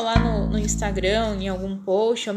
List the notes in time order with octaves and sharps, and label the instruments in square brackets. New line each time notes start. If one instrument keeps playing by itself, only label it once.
[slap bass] A1 A2